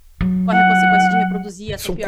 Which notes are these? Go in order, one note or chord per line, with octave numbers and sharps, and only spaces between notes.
F#3
F#5